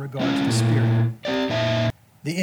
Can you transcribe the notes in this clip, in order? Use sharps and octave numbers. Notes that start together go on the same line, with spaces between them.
A3 C#4 F4
A#2 A3
C4 G4 D5
A#2 D#4 E5 A5